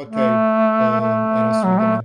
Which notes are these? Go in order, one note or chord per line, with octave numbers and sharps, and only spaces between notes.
A3
A3
F#3
A3